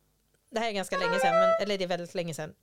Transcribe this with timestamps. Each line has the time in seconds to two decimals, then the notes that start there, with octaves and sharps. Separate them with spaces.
0.93 C#5
1.03 A#4
1.12 C5
1.22 G5
1.31 E5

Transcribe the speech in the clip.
det här är ganska länge sedan, men, eller det är väldigt länge sedan.